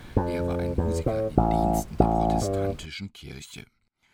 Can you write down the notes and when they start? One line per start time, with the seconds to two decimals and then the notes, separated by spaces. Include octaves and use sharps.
0.16 F2
0.78 E2
1.06 A2
1.37 A1
2.00 A1
2.41 G2